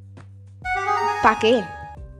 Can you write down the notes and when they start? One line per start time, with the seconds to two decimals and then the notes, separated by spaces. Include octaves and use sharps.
0.65 F#5
0.75 G4
0.86 G#4
0.97 A#5
1.07 G#5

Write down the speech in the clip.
¿Para qué?